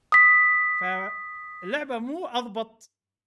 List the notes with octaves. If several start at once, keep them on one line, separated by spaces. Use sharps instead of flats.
D#6 B6